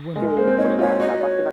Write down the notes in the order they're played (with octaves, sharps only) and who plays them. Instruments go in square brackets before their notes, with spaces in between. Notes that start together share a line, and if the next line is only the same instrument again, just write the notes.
[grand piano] G#3 [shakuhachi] A#4
[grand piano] G#3
[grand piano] A#3 [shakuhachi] C5
[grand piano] C4
[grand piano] D#4 [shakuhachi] C#5
[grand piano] F#4
[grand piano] F4 [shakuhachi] C#5
[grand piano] F#4 [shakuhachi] D#5
[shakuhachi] C#5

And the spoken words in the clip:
bueno. Sí, pues la, la página